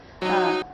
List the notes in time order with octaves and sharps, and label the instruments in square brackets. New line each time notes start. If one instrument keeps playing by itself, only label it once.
[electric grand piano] F#3 [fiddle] D#4